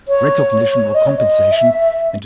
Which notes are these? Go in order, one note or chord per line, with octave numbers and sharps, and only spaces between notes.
C#5
D#5
C#5
D#5
E5